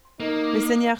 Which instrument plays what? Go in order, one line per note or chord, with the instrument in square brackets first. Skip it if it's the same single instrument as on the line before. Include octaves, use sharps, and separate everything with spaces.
[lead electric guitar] A#3 [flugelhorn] D#4